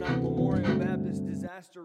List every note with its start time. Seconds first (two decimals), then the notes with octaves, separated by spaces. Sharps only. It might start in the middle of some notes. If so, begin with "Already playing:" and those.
Already playing: D2
0.08 C3 E3 B3
0.22 D2
0.37 C3 E3 B3
0.53 G2
0.66 D3 A3 C4 F#4